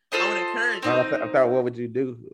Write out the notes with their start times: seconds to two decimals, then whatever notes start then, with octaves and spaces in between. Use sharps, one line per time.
0.12 F4 A4 C5 D#5
0.82 C4 D#4